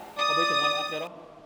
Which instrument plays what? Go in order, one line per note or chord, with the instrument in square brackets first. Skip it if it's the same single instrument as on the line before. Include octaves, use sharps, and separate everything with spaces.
[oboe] D5 [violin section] D#6